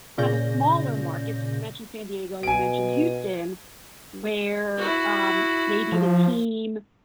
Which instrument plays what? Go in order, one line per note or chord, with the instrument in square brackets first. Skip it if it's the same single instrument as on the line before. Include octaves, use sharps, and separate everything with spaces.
[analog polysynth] A#2 C#3 C#4 D5 G6 A#6
[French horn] B2 [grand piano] G#5 D7
[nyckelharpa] E4 F#4
[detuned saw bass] F3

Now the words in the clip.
kind of smaller markets, you mentioned San Diego, you mentioned Houston, where um, maybe the team